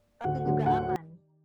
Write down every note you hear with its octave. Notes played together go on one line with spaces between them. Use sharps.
D2 F#5
D3 F#3 A3
D2 F#5